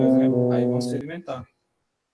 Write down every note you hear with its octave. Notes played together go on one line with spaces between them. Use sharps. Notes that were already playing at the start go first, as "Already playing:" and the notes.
Already playing: C3
B2